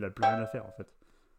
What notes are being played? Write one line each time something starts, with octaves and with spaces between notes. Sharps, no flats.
C#5 E5 G5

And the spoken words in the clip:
n'a plus rien à faire en fait.